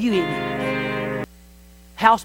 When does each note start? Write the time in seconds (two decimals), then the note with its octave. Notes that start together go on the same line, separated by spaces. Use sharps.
0.11 C3 D#3 G#3 F4 F5
0.57 C4 C5